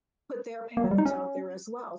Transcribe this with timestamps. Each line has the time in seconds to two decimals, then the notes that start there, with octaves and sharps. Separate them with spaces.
0.77 A#3
0.84 F#3
0.91 G3
0.98 D#4
1.05 C#4